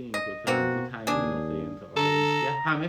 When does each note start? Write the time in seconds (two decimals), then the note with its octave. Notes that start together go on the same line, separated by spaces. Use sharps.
0.14 D#5
0.47 B2 A#3 C4 F#4
1.07 D#2 D4 G#4
1.96 D3 A4 A#5